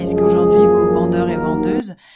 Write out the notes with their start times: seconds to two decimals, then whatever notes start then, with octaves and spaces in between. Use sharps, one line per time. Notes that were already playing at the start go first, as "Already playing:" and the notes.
Already playing: F#2 C#3 F3 G#3
0.13 G#4
0.50 F#2 F3 A#3
1.26 D#2 D#3 F#3 A#3 A#4